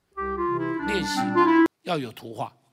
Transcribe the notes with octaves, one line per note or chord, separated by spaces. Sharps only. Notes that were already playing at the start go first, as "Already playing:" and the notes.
C2 G4
F4
C3 E3
E4
C2 D4
D4
A#2 G3 C4
D4
F4
E4